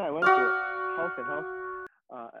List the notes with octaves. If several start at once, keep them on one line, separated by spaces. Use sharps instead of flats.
F#4 D5 F5